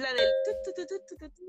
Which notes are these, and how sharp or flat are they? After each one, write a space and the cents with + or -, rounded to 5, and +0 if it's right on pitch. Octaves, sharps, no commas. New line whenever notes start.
C5 +25 D#5 +0